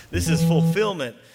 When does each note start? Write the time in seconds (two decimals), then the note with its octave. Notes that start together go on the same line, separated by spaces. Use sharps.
0.14 F2
0.26 E3
0.38 E3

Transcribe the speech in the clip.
This is fulfillment